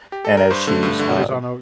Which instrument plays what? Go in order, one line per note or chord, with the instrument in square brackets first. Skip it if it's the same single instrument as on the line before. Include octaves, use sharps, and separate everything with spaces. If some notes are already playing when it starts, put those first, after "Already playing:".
[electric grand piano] G4
A4
A#4
G2 C5
D3 A3
G2
D3 A3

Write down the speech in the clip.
and as she, She uh, on over.